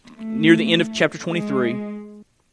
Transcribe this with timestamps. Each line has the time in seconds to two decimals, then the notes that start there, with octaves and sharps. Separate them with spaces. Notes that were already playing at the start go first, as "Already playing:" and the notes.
0.13 A3
1.27 G#3